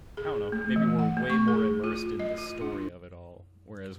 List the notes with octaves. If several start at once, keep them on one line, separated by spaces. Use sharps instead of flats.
G#4
A3
E3
F#5
A3
C#6
G#4
F4
D#5
F4
D4